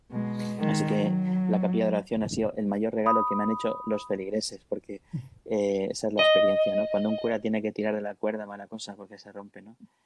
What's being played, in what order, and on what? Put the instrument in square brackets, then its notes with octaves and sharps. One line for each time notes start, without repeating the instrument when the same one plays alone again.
[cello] B2 G#3
D#3 G#3
F#3
[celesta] B5 D#6
[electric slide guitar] D#5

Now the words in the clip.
Así que la capilla de oración ha sido el mayor regalo que me han hecho los feligreses, porque eh, esa es la experiencia, ¿no? Cuando un cura tiene que tirar de la cuerda, mala cosa, porque se rompe, ¿no?